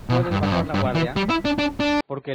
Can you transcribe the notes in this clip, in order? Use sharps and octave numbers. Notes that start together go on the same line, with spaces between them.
B2
G2
G2
F2
G2
E3
G3
E4
D4
D4
D4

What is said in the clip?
puedes bajar la guardia porque